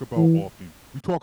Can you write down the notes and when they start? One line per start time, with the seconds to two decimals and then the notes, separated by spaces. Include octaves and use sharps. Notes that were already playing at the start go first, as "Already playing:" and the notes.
0.17 E3